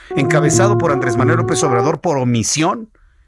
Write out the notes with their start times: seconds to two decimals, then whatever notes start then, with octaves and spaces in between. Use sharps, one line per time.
0.11 F#4
0.20 D#3 F4
0.43 E4
0.53 A#2 F4
0.86 F4
0.93 F#4
1.01 F4
1.19 A#2 F#4
1.40 F#4
1.62 G4